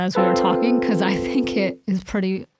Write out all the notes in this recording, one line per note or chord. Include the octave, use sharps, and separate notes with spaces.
C4 F4 A4 B4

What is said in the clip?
as we were talking because I think it is pretty